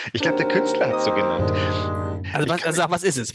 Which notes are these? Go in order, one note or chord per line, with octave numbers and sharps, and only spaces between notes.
D#2 F#3 C4 D4 A#4 C5
A#3 C4 D#5 D#6
F#2 A2 D3 G#3 D4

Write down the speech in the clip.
Ich glaube, der Künstler hat es so genannt. Also was, also was ist es?